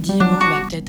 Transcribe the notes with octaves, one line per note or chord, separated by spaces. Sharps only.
G3
F#3 D4
F#4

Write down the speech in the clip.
dit bon on va peut-être